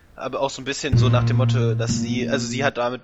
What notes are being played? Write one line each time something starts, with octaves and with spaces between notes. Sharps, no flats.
A#2
A#2